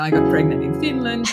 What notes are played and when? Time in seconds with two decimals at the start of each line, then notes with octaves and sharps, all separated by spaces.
0.12 E2 C#3 F#3 E4 G#4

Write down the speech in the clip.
I got pregnant in Finland.